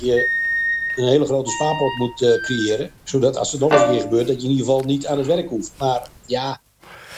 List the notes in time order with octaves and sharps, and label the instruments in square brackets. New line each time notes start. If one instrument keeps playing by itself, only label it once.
[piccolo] A#6
A#5
G6
[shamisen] F3 D4 D5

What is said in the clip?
je een hele grote spaarpot moet creëren. Zodat als het nog eens een keer gebeurt, dat je in ieder geval niet aan het werk hoeft. Maar ja,